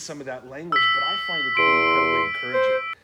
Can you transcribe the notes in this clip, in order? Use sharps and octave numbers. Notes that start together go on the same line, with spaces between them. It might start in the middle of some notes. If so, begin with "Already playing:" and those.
E6 B6
E2 C6 D7
C5